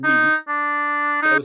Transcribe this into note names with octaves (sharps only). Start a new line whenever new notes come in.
D#4
D4
D#4